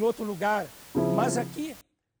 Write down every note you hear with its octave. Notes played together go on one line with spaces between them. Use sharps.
C#3 F3 C4 E4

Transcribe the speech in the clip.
outro lugar. Mas aqui,